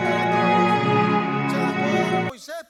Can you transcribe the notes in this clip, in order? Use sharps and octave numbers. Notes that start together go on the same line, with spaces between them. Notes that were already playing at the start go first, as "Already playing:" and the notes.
Already playing: A#2 F3 G#3 F#4
A#2 F#3 G#4
C#3 F3 G#3
C#3 F3 G#3 F#4
A#2 F3 G#3